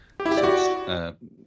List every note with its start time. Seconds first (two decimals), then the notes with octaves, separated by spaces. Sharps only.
0.20 G4
0.26 E4
0.32 G4
0.37 D5
0.43 F#4